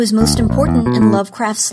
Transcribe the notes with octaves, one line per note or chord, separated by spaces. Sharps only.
D2
D#1
A#1
E2
B2
A2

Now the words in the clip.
is most important in Lovecraft's